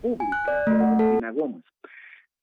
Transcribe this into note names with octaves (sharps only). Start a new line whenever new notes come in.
G#5
F#6
D5
A3
F#5
A4